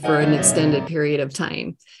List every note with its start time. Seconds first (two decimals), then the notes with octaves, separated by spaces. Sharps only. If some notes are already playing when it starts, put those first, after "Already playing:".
0.03 D#4 A#4 D#5 F#5 G#5
0.21 E2 G#2 E3 A3 D#4 F4
0.36 F#2 C3 B3 C#5 D#5 E5
0.56 C3 A4 A#4
0.71 D3